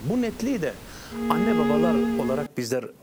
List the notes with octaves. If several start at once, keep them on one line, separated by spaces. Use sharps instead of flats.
A#3 G#4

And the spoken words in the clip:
Bu netliği de anne babalar olarak bizler